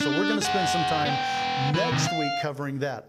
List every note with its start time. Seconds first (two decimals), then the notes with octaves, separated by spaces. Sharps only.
0.01 D4
0.42 G#4 F#5
1.05 B3 G5
1.74 E3 B4
1.92 C3 D#3
2.07 F5